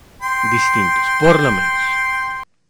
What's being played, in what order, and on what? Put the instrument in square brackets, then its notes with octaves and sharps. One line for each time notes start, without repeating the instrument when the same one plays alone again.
[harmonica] G5 C6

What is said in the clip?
distintos, por lo menos.